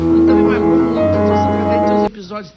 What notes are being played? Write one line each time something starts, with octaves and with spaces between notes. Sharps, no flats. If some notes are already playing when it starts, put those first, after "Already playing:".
Already playing: E2 E3
A2
G#3
A2
E3
A2
F#2 D#4
G#3
G#4
G#3
D#4
G#3